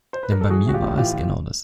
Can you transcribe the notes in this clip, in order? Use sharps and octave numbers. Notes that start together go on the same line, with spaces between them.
C5
B4
A#4
A4
E3 F#4 G#4
A2 F#4
F4 G4
A2
E3 F4 G4
E3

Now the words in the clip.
Denn bei mir war es genau das.